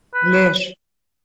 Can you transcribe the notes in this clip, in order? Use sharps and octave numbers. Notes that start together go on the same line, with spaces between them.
B4